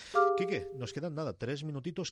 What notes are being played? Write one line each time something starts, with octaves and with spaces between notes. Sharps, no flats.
G4 G#4 F5 D6 F6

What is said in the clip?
Quique, nos quedan nada, tres minutitos.